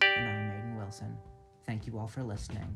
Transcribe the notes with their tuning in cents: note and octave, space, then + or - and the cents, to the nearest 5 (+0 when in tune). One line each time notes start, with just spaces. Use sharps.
G4 +0 D5 +0